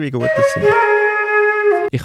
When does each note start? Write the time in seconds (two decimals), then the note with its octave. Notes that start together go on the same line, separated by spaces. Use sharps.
0.21 D#5
0.34 C#5
0.61 G#4
0.71 A#4
0.81 G#4
1.71 F4